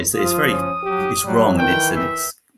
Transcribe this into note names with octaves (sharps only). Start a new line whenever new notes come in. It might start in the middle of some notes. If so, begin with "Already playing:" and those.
F3 F4 D#6
C#4
F#3 G4
F#3 G3
D#3 E3 G5
E5